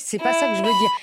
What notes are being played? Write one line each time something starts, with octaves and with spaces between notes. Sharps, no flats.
E4
B5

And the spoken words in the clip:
C'est pas ça que je veux dire.